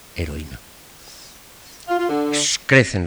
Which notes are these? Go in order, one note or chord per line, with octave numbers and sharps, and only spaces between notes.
F4
F4
D3